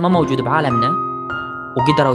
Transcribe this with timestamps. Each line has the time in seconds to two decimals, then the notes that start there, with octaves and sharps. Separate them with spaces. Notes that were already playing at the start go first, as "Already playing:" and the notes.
0.10 C2 C3 F3 C6
0.40 C6
0.70 D#6
1.30 F6
1.79 A#5
1.89 C6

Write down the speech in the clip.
ما موجود بعالمنا وقدروا